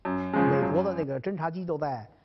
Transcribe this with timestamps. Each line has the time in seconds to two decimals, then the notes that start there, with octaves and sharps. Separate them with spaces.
0.05 F#2
0.33 C#3 F3 G#3
0.63 F#2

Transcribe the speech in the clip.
美国的那个侦察机都在，